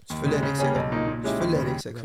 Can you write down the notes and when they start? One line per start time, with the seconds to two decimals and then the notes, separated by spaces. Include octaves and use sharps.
0.10 D#2
0.26 C#3 G#3
0.43 C#3
0.58 G3 A#3 C#4 G#4
0.75 B1
0.91 A#2 A#3 D#4
1.08 A#2
1.24 G#3 C#4 E4 G4
1.40 D#2
1.56 C#3 G3